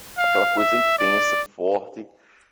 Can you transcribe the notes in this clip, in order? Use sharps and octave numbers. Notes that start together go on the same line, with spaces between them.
F5
E5
D5